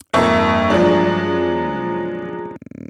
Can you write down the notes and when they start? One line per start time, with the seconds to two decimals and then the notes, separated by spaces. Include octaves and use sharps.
0.14 F2 A#3 E5 C#6
0.70 F3 F#3 G#3 D4